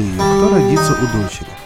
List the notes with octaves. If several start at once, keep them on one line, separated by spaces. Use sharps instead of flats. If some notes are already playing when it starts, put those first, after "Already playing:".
G3
D#4